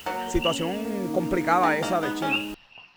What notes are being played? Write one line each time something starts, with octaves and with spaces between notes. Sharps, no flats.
F#3 A#3
A#3
C#4
A#3
A#3
D#3
D#3
A#3
D#3 G#3
A#3 D#4
B3 D#4
G#3 C#4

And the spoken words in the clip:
Situación complicada esa de China.